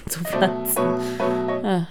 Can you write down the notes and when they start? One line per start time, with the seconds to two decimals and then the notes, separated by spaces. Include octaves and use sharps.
0.25 D#5
0.33 B2 F#3 A3 C5 D5
0.76 B2 F#3 A3 B4 C#5
1.20 B2 F#3 A3 B4 C#5
1.48 C#5 D#5